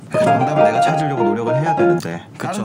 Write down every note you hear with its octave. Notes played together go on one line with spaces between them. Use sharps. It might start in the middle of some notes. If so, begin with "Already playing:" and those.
D#5
C#4 G4 A#4 F5
G5
D#4 G4 A#4 F5
F5
C#4 G#4 G5
F4 A#4
D#4 A#4
G#5
C#4 F4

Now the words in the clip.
그러니까 정답을 내가 찾으려고 노력을 해야 되는데 다른 그쵸.